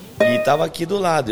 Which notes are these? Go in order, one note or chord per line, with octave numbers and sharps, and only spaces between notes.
D#5